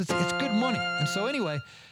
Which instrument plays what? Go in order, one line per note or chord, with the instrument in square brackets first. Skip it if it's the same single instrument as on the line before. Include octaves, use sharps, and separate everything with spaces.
[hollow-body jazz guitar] F3 [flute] F5 [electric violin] F6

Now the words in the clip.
It's, it's good money. And so anyway,